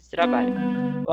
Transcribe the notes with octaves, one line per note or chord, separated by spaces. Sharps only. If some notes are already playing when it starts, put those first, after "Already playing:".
B3 D4
C4
G3
E3 B3
D3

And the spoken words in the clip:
de trabalho, o